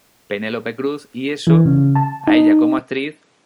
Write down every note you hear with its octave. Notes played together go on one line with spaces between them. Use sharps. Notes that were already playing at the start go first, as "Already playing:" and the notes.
E3
C#3
A5
D#4